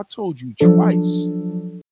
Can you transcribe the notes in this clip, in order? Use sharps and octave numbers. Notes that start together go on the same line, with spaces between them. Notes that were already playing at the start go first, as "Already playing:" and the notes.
F3 F#3 D4 A4